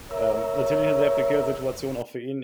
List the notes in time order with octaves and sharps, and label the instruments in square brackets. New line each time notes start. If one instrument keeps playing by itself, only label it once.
[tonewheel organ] A#4 E5 [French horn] C#5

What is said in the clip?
ähm, natürlich eine sehr prekäre Situation auch für ihn.